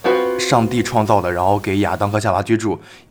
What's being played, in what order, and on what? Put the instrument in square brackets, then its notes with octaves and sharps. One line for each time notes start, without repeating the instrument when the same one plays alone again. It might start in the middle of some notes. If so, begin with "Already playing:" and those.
[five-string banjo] B3 C4 F4 F#4 B4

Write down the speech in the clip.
上帝创造的，然后给亚当和夏娃居住。